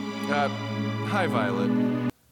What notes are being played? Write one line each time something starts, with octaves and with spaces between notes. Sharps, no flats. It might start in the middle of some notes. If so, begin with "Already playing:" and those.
Already playing: A2 G#3 C#4 B5 D6
B2 G#3 B3 D4